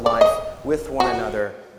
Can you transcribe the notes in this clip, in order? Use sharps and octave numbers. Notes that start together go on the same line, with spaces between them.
D5
D#5
F#4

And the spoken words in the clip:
life with one another